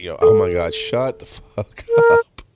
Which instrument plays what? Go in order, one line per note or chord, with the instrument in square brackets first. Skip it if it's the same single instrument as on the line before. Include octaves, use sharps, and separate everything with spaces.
[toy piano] A4
[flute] A#4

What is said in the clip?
You know, oh my God, shut the fuck up.